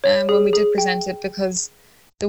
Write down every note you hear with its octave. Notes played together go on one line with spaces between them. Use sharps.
C#5
G#4
G#4
G5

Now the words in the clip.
um, when we did present it because the